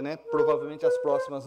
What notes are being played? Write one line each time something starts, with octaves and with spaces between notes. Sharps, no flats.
A#4
B4
C5